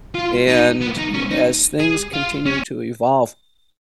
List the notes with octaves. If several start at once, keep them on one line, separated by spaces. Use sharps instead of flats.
F4
D#4
B3
D#4
C#4
D#4
G#4
F4
C#4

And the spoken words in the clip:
and as things continue to evolve,